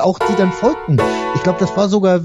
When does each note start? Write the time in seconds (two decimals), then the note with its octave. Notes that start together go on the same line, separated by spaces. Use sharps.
0.20 F4 F#4 A4 A#4 B5
0.98 A3 E4 F#4 B4 C#5 A5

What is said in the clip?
auch die dann folgten. Ich glaube, das war sogar,